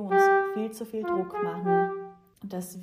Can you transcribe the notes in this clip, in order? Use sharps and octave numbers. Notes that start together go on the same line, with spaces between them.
G4
F4
G#4
G4